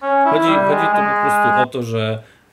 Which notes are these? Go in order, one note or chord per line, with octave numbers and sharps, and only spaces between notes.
C#4
E4
G3
G#3
G#3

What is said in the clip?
Chodzi, chodzi tu po prostu o to, że